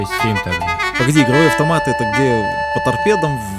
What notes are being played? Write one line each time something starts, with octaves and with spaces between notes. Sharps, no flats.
F#4
G#4
B4
B4
G#4
G#4
F#4
D4
E4
D4
E4
D4